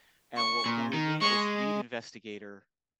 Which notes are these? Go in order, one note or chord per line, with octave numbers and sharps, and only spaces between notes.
C#6
A#2
D#3
G#3 C#6